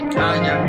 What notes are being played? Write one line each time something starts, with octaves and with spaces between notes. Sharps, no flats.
G#2 D#3 G#3 C5
D#5
F5